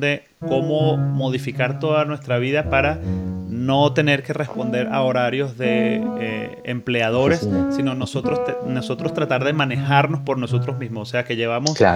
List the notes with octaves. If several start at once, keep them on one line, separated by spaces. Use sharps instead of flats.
E3
C#3
C#3
B2
E2
F#2
B2
A3
A3
B3
B3
C#4
B3
A3
E3
C#3
C#3
B2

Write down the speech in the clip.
de cómo modificar toda nuestra vida para no tener que responder a horarios de eh, empleadores, sino nosotros, nosotros tratar de manejarnos por nosotros mismos. O sea que llevamos